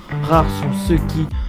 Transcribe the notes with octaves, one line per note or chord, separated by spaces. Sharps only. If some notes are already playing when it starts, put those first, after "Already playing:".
D3
G2
G3
G1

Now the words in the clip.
Rares sont ceux qui,